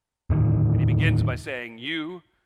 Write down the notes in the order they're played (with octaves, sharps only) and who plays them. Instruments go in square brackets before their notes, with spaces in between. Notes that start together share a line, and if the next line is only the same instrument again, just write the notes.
[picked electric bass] D#2 A2 D3 D#3